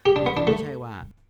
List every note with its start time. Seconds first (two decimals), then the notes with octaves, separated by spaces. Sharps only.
0.06 G4
0.16 D4
0.26 B3
0.37 D4
0.47 A3